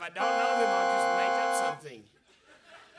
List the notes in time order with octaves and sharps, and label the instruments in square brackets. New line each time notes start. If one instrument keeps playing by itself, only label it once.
[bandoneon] A#3 C4 G#5 C6 C#6 F#6